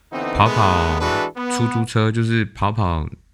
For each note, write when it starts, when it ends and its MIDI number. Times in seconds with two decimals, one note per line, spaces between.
0.12 0.45 50
0.12 0.45 52
0.12 0.45 59
0.12 0.45 60
0.12 0.45 63
0.45 1.00 51
0.45 1.00 56
0.45 1.00 57
0.45 1.00 59
1.01 1.25 52
1.01 1.25 56
1.01 1.25 62
1.01 1.25 66
1.01 1.25 69
1.01 1.25 71
1.36 1.80 59